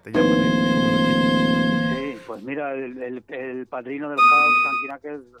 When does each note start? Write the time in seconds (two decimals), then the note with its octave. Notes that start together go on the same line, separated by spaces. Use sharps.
0.15 D1 E3 A#3 D#4 B4 C5 G#6
4.18 D#6